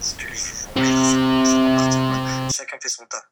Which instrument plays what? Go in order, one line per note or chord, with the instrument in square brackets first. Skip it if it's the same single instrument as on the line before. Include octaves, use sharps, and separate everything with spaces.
[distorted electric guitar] C3 C4